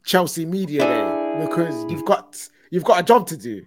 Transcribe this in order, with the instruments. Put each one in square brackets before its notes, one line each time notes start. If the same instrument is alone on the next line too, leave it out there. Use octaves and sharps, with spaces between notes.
[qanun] D4 A4 [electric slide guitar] E4 G#4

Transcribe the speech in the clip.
Chelsea media day because you've got you've got a job to do.